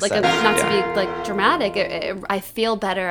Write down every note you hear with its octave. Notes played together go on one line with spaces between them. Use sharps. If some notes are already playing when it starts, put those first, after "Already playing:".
E2 F4 A#4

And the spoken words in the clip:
like, uh, sense. not yeah. to be like dramatic. It, it, I feel better.